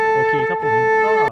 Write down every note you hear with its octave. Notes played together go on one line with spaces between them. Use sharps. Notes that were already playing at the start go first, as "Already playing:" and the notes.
Already playing: A4
A4